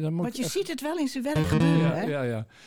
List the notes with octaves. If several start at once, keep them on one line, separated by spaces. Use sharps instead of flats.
D#3
F2
D#3
E3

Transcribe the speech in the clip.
Dan moet Want je echt- ziet het wel in zijn werk gebeuren, Ja, hè? ja, ja.